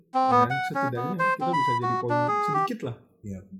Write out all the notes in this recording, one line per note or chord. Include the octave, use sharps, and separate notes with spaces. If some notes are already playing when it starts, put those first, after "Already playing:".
C4
B3
F#5
C#4
B3
C5
C4
B5
F#4
D4
G#4
G4